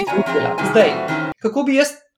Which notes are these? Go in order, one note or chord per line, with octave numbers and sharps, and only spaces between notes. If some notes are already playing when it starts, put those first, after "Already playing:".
E2 G2 C#5 G#5 A#5
F3 C4 G#4 A#5
F2 C3 D#3 E4 G#4 G#5
A#2 E3 G3 A3 C4 F#4
D#3 E3 C4 C#4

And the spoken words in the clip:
Ti stvari dela. Zdaj, kako bi jaz